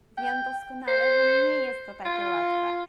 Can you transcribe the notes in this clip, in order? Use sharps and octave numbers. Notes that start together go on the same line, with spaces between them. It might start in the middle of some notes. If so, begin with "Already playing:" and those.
G5
C5
F4